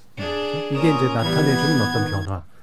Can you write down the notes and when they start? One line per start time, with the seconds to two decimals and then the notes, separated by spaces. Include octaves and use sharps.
0.18 D4 G#4
0.75 A#2 C#4 A#4 D#6 E7
1.22 E3 G3 B3 G#6
1.94 D#3